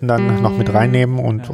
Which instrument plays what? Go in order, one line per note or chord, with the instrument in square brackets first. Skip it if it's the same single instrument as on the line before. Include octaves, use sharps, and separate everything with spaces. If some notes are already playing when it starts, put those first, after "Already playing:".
[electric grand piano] G3